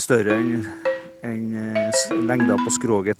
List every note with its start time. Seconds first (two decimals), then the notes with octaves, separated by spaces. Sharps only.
0.30 E4
0.85 C5
1.75 E5
1.94 C5
2.11 E4
2.40 B3
2.58 B5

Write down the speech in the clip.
større enn en eh, lengda på skroget